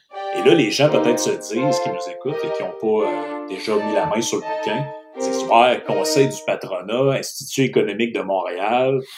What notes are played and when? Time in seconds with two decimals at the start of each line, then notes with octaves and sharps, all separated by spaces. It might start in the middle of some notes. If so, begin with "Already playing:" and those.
0.14 G4 D5 G5
0.85 A#3 D#4 G4 C5
1.57 F4 A4 C5
2.29 G4 A#4 D#5
3.01 D4 F4 A4
3.71 D#4 A4 D5 A5
4.43 D#4 A4 D#5 A5
5.15 C4 G4 A#4
5.87 D#4 A#4 D#5